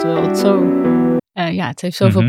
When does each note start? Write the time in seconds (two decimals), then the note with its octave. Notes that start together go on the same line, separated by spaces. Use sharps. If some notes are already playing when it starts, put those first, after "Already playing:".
Already playing: E4 G4
0.16 D4 F#4
0.23 G3
0.39 B3 D4
0.54 C#4
0.62 F#3
0.84 E3 B3